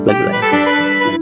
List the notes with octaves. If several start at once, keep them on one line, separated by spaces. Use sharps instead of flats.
G4
B4
A4
D4
B4
B4